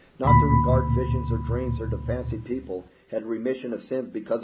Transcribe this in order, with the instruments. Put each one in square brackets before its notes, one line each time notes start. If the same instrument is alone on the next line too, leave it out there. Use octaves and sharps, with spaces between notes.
[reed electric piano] D2 A#2 B5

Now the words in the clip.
not to regard visions or dreams or to fancy people had remission of sins because